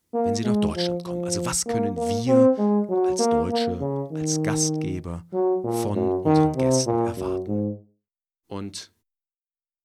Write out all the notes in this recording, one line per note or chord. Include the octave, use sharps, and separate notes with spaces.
A#3
G#3
F3
F3
A#3
A#3
C4
G#3
F#3
A#3
A#3
C#3
D#3
F#3
A#2
F#2
D#3
C3
A#2
F#2
G#2